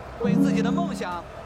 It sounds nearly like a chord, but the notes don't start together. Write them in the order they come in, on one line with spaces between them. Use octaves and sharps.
A#4 G3 E3 A#3 C#4